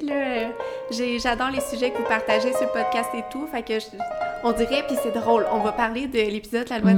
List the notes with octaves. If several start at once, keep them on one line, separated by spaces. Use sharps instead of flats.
C#5
A#4
C5
C#5
G#4
A#4
C5
C5
D#5
F#5
F5
D#5
F5
D#5
C#5
D#5
C#5
D#5
C#5
D#5
F#5
G#5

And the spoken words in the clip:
Là, j'adore les sujets que vous partagez sur le podcast et tout. Fait que je- on dirait, puis c'est drôle, on va parler de l'épisode La loi Mm.